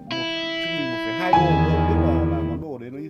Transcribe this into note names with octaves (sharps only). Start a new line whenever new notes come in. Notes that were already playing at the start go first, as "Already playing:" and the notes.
E4
E2 D#3 G#5